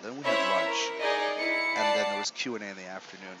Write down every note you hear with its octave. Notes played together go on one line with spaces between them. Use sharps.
C#4 E4 C5 C#5 E5 B5
A#4
D#4 G#4 D5 D#5
E4 C#7
D5 F#5 A5 C7